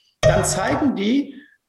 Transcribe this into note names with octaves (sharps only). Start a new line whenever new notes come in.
D#5